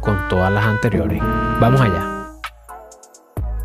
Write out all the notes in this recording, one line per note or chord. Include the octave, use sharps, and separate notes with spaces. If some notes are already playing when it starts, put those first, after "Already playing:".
D4
B4
G#2 E3 A3
D1 A#2 A3 D#4
G3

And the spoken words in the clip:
con todas las anteriores. Vamos allá.